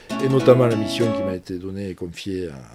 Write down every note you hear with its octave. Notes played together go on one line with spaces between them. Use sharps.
B2 A3 C#4 E4 F#4
G#4
A4
B2 A3 C#4 E4 B4
B2 A3 C#4 E4
B2 A3 C#4 E4 C#5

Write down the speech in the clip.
et notamment la mission qui m'a été donnée et confiée